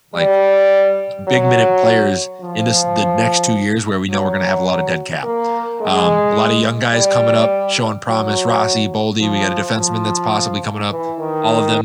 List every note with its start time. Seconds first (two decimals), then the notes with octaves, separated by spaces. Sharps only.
0.14 G3
1.28 F#3
2.42 F3
4.10 F#3
5.24 A#3
5.81 G#3
6.94 G3
8.07 F#3
9.20 F3
9.77 F3
10.91 E3
11.19 D#3